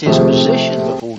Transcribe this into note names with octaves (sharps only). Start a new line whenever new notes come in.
C3 F3 G#3 A3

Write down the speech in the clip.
his position before